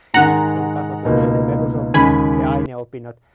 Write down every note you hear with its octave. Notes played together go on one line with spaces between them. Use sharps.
G#2 D#3 G#3 F#5 A#5
C#2 B2 A#3 D#4
D#2 C#3 G#3 C#4 G#5 B5